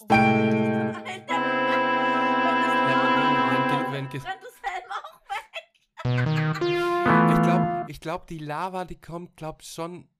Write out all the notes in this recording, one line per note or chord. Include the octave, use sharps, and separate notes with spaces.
A2 C3 G#3 A4 G5 D7
C#3 B3 C4 E4
B2
D#3
F4
E3 A3 B3